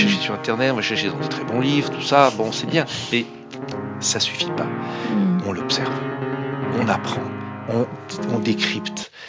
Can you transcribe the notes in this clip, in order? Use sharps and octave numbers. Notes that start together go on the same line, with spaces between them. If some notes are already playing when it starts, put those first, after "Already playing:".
Already playing: C3 D#3
D#3
C#3
C3 D#3
F3
D#3
C#3
C3 D#3
D#3
A#2 C#3
C3
C#3
G#2 C3
F3
D#3
A#2 C#3
C3
C#3
C3
C#3
C3
C#3
C3
C#3
C3
C#3
G#2 C3
A#2
G#2 C3
G3
F3 G#3